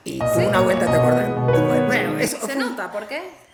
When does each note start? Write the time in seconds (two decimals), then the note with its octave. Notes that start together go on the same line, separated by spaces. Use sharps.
0.20 A#2 D#5
0.37 A#2
0.54 A#3 C#5
0.70 A#3
0.87 B2 D#5
1.03 B3
1.20 G#3
1.36 B2
1.48 B4
1.53 D#3 C#5
1.70 B3
1.87 G#3
2.03 D#3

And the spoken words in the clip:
Y ¿Sí? una vuelta, ¿te acordás? Bueno, eso Se fue- nota, ¿por qué?